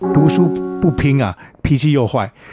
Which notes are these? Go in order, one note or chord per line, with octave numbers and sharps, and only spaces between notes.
F#3 C#4 F#4